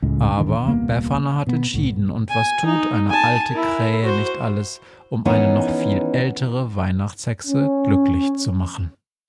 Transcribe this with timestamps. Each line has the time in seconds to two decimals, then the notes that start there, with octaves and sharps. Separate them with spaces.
0.02 C#2 A2 G#3
0.37 D#1 D#3 E3 D4
0.65 D#1 C2 A#3 B3
1.47 B2 B3
1.74 C2 A2
2.29 G#5
2.65 D#4
3.10 G#5 A5
3.51 E4 A#4
4.05 F#4 C5
5.25 D#3 E3 B3 C#4 D#4
7.47 C#4